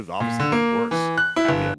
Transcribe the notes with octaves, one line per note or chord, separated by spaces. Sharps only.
A#2
D3
A#3
E3
F#6
E4
G1